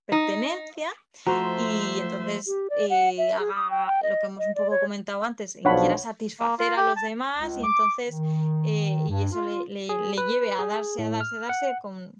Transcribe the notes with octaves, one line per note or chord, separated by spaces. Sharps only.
D#4
F3 A3 F#4 C5 E5 A#5
G4
D5
F#5
E5
G#4
D#6
G5
G5
D#5
D#5
D5
C#5
B1 F3 D4 C#5 F#5 B5
A#3
F4
G4
A5
C#2
D6
D#3
G2
F4
G#4
B4
G#4
A2
F6
F#5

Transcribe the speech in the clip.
pertenencia y entonces eh, haga lo que hemos un poco comentado antes, y quiera satisfacer a los demás y entonces eh, y eso le, lleve a darse, a darse, a darse con,